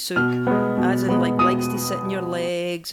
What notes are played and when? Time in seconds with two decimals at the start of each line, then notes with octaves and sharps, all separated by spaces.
0.16 B2 F6
0.47 G#3 B3
0.78 B2
1.09 G#3 B3
1.39 B2 D#6